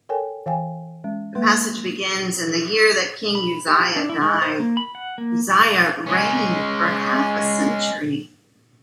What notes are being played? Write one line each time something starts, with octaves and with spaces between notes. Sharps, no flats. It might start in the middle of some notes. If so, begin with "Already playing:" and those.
A4 A#4 C#5 G5 G#5
E3 F5 G5 G#5
G#3 C#4
G#3 A#3 B4 C6
B5
G4
D4
E4
G#3
C5
A#3
B5
F#5
A#3
G#3 C#4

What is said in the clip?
The passage begins in the year that King Uzziah died. Uzziah reigned for half a century,